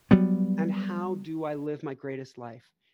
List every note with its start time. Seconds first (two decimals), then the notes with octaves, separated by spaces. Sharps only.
0.11 F#3 G3 B3